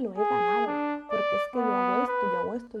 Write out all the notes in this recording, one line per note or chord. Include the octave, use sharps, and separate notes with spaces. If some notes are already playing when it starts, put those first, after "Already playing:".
G#4
D4
D5
B3
B4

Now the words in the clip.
lo he ganado porque es que yo hago esto, yo hago esto,